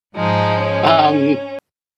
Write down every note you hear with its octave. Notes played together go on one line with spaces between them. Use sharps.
G#2 F3 G#3 D#4
C#4